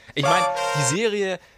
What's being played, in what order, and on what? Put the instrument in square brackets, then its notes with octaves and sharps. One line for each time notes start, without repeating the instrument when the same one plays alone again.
[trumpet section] G#4 D5 D6 [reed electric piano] C#5 F5 A5
[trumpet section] A#4 C5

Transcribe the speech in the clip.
ich meine, die Serie